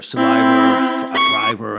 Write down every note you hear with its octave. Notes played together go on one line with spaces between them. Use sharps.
C4 E4
C#6